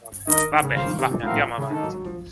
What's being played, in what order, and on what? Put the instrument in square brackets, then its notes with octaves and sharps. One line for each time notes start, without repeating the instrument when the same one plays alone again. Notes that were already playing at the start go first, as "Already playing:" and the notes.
[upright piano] D#3 [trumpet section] D#4 A#4 D#5
[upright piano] D#3
C#3
[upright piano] C#3 [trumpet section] A#3 F4 C5 F5
[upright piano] D#3
C3
A#2
[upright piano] A2 [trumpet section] A3 C4 F#4 A#4 F5
[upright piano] A#2
C#3
[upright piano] D#3 [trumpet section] A#3 D#4 A4
[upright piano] F#3
F#3
F3